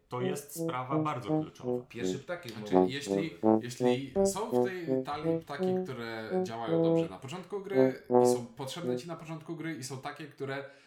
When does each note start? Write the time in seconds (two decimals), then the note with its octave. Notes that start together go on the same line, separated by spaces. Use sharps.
0.21 F#3
0.57 E3
0.92 D#3
1.29 D#3
1.64 B2
2.01 F#2
2.72 F#2
3.08 G2
3.44 A2
3.81 B2
4.16 G3
4.52 B2
4.88 C3
5.24 E3
5.60 F#3
6.31 F#3
6.68 E3
7.75 C3
8.11 B2
8.84 B2